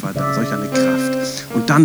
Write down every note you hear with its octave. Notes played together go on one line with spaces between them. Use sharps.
C#3 D5 E5
C4 C5
A#3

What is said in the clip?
war da, solch eine Kraft. Und dann